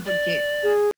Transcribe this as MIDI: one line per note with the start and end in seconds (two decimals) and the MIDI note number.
0.06 0.72 74
0.63 0.89 68